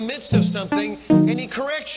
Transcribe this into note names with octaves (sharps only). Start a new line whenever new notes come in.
A#2 F3 G#3
D4
D#3 F#3 A#3 D#4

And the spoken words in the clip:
midst of something and He corrects